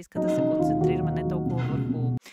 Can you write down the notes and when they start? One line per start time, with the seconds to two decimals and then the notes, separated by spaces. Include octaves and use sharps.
0.15 F#3 D#4
0.37 C#3 D#4
0.59 D#2 F4
0.81 D#2 F#4
1.03 D#2
1.25 F#3
1.46 B2
1.68 C#2
1.89 B2